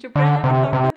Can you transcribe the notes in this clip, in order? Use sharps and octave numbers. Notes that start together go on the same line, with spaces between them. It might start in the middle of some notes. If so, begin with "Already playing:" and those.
D3
C3
C3